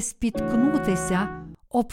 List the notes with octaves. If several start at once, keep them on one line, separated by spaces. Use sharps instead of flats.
C#2 E3 A3 D4 E4 F#4 C#5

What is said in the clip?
спіткнутися об